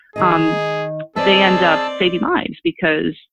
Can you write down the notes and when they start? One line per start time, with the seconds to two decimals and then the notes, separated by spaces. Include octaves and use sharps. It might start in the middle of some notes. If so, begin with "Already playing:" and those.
0.16 D#3 D#4 G#4 D#5
1.16 C4 G#4 B4 C5 D5 D#5 A5 E6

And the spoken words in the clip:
um, they end up saving lives because